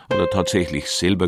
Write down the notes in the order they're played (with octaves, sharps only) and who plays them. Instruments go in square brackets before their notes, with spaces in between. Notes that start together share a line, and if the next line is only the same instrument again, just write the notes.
[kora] C5